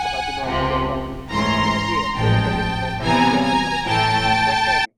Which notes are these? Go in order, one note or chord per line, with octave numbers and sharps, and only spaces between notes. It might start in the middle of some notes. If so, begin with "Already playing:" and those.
Already playing: F#5 G#5
C#2 C3 F3
G#2 E3 A3 C#4 A#5 C6
A1 G#2 F3 G#3 G5 A5
C2 C3 E3 G3 B3 G#5 A#5
G#5 A#5
A2 E3 A3 G5 A5